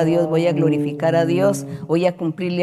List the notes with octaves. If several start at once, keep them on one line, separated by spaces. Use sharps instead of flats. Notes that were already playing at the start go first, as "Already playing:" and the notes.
Already playing: D#3
D3
C#3